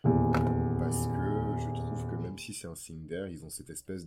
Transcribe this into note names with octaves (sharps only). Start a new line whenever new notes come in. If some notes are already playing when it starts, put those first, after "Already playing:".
D#1 E2